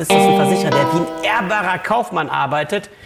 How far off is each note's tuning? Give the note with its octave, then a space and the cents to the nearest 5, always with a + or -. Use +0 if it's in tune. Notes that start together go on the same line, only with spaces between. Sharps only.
G3 +0 A#3 +0
E4 -35 B4 +0